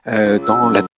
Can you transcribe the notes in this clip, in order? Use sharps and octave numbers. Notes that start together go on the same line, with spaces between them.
C#2
E6
F#2